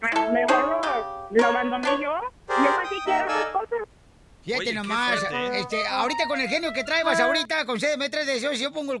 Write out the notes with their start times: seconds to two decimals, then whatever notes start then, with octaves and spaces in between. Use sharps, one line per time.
0.12 E4 A4
0.48 D#4 G#4 C5 C#5
0.83 C#3 G4
1.39 A#4 C#5
1.83 B3 D4 C#5
2.49 G4 G#4 A#4 C5 D5
2.84 G5 D#6
3.06 A#3 D#4 E5
3.28 D#4 A4 D5 F5 G#5 E6
4.86 D6
5.07 D5
5.32 B3
5.71 D#5
5.90 C4
6.07 A#5
6.32 F5
6.65 E5
6.86 F6
7.04 E4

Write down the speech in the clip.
mejor lo, lo abandoné yo. ¿Yo para qué quiero esas cosas? Fíjate Oye, nomás, fuerte, ¿eh? este, ahorita con el genio que traes ahorita, con sede tres deseos, yo pongo el